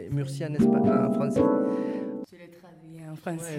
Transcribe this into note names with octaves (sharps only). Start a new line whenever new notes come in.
C#3
G#3 A#3 D4 E4 G4
G3 B3 C#4 G#4 E5
C4 D4 D#4 A4 B4 C#5